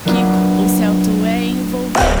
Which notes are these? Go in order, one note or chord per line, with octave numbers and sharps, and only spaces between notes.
F#3 A#3 B3 D4 E4 F4